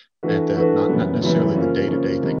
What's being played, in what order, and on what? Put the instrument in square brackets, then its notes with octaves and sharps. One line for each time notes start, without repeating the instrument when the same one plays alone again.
[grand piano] E3 A3 D4 F#4 B4
E3 A3 D4 F#4 B4
F#2 C#3 E3 G3 B3
F#2 C#3 E3 G3 B3
C#3 F3 A#3 C#4 F4
C#3 F3 A#3 C#4 F4
C3 D#3 G3